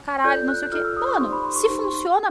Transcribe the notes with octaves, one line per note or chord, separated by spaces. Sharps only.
F4 A4 D5 G6
F#6
F4 A4 D5 F6
E6
D#6
C#6
D#4 G4 C5 C6
B5
C6
C#6
D#4 G4 C5
C6